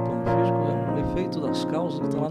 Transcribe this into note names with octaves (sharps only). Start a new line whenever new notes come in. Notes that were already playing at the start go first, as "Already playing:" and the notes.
Already playing: A#2 F3 A#3 C#4 F4
A#2 F3 A#3 C#4 F4
C#3 F3 C4 D#4
C#3 F3 C4 D#4
C#3 A3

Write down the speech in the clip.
plano físico é um efeito das causas que está lá